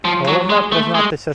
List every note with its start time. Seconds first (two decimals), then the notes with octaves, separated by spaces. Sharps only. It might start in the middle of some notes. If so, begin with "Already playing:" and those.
0.05 F3
0.28 F#3
0.50 G#3
0.72 A3
0.95 G#3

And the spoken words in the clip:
Головне признатися